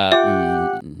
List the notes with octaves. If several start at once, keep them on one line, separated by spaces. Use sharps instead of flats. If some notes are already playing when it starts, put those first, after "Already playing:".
F4 G4 E5 F#5 G5 D6